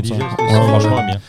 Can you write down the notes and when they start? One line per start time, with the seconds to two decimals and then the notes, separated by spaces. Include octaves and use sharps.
0.20 F3
0.39 A4
0.56 C5
0.68 C#4
0.84 D#4
0.97 F#5